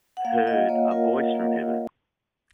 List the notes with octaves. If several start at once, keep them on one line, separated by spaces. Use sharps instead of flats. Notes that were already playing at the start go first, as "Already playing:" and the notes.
F#5
A#3 F5
F4 D#5
A#3 C#5
F4 A#4
F4
A#3
A#3